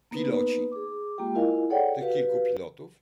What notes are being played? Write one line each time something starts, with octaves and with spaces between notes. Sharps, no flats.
A#3 B3 D#4 B4
G#4 D6
G#3 A#3 F4 G4 G5
E4 F4 A#4 D#5 F5 G#5
G#4 A4 C#5 D5 F#5 G5
F#4 G4 B4 F5